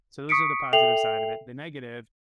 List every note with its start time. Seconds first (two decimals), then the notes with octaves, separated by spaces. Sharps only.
0.29 C#6 D#6 B6 C#7 D7
0.73 A4 E5 G5 C7 F7 F#7